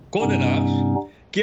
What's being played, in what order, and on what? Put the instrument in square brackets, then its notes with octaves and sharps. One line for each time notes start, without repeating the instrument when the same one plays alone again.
[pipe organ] G2 C3 G3 B3 C#4 D#4